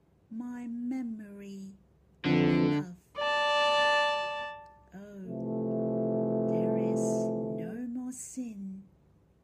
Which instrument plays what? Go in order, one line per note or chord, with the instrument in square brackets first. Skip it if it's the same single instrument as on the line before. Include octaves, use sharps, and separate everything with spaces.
[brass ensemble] F2 E3 [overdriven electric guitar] D3
[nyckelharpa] D5 A5
[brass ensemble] C3 E3 F3 A3